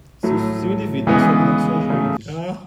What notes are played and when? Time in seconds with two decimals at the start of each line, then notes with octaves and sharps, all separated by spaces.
0.23 A2 F#3 A3
1.07 C#3 E3 G#3 B3
1.90 C#3 F#3 A3